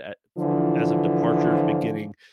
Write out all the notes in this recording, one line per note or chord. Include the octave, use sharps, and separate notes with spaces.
D3 E3 F3